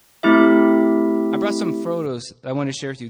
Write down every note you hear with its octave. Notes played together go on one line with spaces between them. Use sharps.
A3 C4 E4 G4 E5